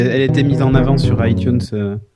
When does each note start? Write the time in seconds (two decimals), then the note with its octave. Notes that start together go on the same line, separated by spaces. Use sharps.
0.28 B2 D#3
0.51 B2 D#3
0.64 C3
0.74 B2 D#3
0.88 C3 E3
1.04 G2 B2
1.18 F#2 A2